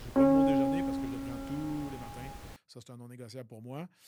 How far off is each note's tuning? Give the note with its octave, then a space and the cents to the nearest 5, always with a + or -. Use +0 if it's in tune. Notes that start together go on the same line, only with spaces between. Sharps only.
C#4 -25